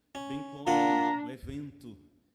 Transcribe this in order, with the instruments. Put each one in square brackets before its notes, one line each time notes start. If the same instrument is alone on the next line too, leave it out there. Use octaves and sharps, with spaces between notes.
[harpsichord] C#4
[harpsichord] A#2 F4 F#5 [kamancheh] D4 [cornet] A#5